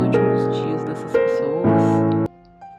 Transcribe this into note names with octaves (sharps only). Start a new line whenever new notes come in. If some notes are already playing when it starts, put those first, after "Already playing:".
Already playing: B2 F#3 A3 C4 D#4 A4
G#4 A#4
A#4 C5
A2 E3 A3 C#4